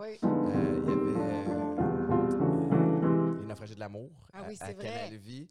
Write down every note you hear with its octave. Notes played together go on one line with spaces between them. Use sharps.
D3 F3 G#3 B3 D#4
E2 C3 D#3 G3 C4
E2 C3 D#3 G3 C4
F3 A3 D4
F3 A3 D4
E2 B2 G3 C4 F4
E2 B2 G3 C4 F4
C#3 E3 A3 D4 F#4
C#3 E3 A3 D4 F#4
C3 E3 G#3 C4